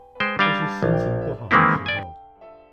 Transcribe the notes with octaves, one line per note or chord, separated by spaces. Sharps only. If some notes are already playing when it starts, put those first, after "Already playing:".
G#3 C5 G5
G3 D4 F5 G5 G#5 A#5
A#1
D#3 E3 G#3 A#3 C4 E4
D5 G#5